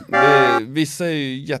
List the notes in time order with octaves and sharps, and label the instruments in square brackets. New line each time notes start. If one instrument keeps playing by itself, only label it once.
[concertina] C#4 G4 D5 F5